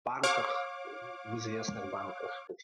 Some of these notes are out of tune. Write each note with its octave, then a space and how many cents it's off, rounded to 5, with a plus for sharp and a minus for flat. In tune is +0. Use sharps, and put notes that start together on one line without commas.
C#5 -25 F5 +30 D6 +0